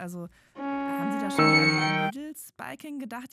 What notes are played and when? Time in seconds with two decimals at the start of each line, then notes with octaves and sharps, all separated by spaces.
0.59 C#4
1.38 D#3 E6 C#7
1.78 G5